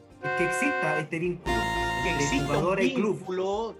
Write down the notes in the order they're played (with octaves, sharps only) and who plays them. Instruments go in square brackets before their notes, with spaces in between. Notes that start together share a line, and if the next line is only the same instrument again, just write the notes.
[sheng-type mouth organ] F#4 C5
[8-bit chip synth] A1 F4 F5 [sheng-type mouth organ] A#5